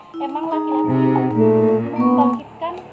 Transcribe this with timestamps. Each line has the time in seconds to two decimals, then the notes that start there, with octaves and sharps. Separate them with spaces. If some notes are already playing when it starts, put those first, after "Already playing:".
0.14 E4
0.51 D#4 G#4 A#5
0.86 C3
1.36 A#2 A3
1.96 A#3 B3 C#6